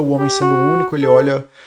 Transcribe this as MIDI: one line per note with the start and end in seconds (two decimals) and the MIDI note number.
0.18 0.38 67
0.41 0.85 66
1.02 1.22 69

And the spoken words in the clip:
O homem sendo único, ele olha